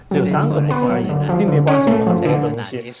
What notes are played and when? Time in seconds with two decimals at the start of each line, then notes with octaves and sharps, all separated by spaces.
0.11 F#3
0.31 D3
0.50 D3
0.70 B3
0.89 F#3
1.09 D3
1.29 F3
1.48 D3
1.67 C#4
1.87 A3
2.07 F3
2.25 D3